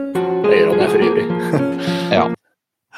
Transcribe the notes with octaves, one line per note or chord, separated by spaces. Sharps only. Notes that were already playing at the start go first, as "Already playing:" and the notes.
Already playing: C#4
F3 F#4
G#3 G#4
F3 G#4
F#4
G#4
A#3
F3
C#4
F3
A#3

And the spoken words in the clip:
eierne er for ivrig. Ja.